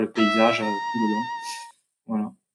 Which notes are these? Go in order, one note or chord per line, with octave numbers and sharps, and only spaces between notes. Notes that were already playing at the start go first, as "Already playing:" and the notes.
E5
A#5